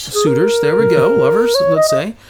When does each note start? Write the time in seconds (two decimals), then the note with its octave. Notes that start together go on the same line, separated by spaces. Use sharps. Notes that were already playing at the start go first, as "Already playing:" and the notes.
0.15 G#4
0.27 A#4
1.55 C#5
1.76 D#5
1.89 D#5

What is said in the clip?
Suitors. There we go. Lovers, let's say.